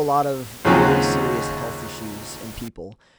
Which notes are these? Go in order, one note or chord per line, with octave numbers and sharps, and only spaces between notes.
D#2 C#3 F3 F#3 C4 C#4